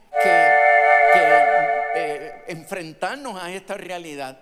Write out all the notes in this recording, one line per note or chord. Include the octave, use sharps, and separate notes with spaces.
A4 D5 F5 F#5